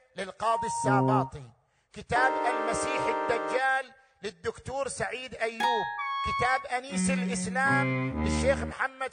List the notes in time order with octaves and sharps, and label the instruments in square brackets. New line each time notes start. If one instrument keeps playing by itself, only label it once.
[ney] A#5
[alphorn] C3
[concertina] D4 D#4 G4 A4 A#4 C5
[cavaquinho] G#5 A#5
[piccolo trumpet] C#6
[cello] F#3
C3
D#2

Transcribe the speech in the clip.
للقاضي الساباطي كتاب المسيح الدجال للدكتور سعيد أيوب كتاب أنيس الإسلام للشيخ محمد